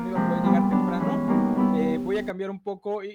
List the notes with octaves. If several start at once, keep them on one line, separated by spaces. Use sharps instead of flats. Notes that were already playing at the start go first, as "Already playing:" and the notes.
Already playing: A#3 F4
C3 F3 G#3
A#2 G3 B3
F#3 B3 D4
E3 G#3 C#4
B2 G3 A#3 D#4 F#4
G3 B3 E4